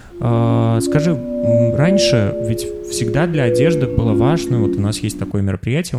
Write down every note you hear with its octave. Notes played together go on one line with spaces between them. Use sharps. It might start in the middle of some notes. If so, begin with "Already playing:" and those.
F4
C#4
C#4
F4
D5
B3
D5
D5
F4
A3
A3
G#4
F4
G#4
F4
F#3
F4
B4
D4
A3
C#4
F4
A3
F#3
D4
F#3
B3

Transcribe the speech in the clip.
А, скажи, раньше ведь всегда для одежды было важно, вот у нас есть такое мероприятие